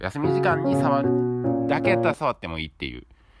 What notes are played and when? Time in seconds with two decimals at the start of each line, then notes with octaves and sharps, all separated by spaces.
0.24 C#3 F#4
0.50 C#3
0.64 C#4
0.72 C#3
0.78 B2
1.04 B2 F#4
1.44 A#2 C#4
1.84 A#2 C#5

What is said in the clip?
休み時間に触る、だけやったら触ってもいいっていう。